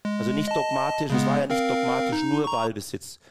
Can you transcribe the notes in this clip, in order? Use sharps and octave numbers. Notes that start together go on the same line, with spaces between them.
G#3
D#5 A5
C#3 G#3 B3
C4 A#4 F5
D#4
A#5 C#6